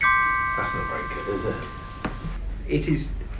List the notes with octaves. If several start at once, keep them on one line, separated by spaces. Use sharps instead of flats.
C6 D6 G6 B6 C#7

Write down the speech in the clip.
that's not very good, is it? It is